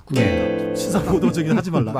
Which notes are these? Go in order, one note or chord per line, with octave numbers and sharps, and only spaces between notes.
A2 F3 C4 D4 A4 B4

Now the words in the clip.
그러니까 네. 시사 보도적인 하지 말라.